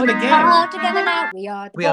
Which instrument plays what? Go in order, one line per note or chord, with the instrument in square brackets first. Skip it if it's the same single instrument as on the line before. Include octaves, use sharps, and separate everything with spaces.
[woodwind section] G#3 B3 D#4 [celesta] G#6 B6
[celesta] C#6 F#6
[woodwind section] A3 A#3 D#4
G4
[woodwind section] A5 [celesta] F6 G#6 C7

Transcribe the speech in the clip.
in the gang. All together now. We are the we boys.